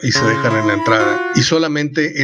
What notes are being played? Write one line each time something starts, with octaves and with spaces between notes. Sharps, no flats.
C#3 C6 A#6
E4
B5
F4 F#4